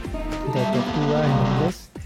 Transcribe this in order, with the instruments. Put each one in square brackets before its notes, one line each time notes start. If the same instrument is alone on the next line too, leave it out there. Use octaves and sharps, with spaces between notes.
[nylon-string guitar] D#4
G4 A4 A5
[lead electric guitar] G3 E5
A#3 B3
[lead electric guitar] C#2 [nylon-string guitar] B2 G3
[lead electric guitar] B1